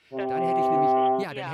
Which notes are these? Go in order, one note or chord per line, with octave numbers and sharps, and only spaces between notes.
C3